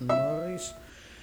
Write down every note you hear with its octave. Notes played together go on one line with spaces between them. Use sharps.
E5